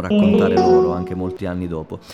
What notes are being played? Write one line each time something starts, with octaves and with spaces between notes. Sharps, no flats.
G#3
F#3
A#3
F#3
F#4